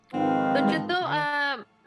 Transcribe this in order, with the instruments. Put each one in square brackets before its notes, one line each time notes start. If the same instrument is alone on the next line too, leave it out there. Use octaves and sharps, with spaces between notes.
[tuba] G#2 [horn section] D#3 F3 [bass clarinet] C4 [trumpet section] B4 F5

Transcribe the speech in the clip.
Don Cheto, ah,